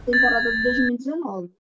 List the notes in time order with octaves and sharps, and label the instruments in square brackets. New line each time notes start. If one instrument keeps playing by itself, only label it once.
[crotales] G#6 A6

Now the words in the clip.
temporada de 2019.